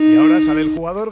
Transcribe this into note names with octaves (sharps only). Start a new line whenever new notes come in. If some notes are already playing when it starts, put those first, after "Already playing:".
Already playing: D#4